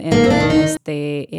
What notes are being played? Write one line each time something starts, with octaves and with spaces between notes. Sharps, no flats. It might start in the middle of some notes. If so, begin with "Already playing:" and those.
G2 A#3
C4
D4
D#3
D#4